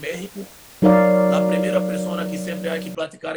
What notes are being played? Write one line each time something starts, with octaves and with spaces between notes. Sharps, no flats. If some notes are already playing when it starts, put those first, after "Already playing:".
F#3 D#4 A#4 C#5 D5 F5